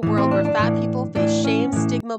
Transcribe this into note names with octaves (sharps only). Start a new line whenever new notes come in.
A2 E3
C4
D4
D4
A2 E3
A2 E3 D4
C#4
A2 E3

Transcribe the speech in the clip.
world where fat people face shame, stigma,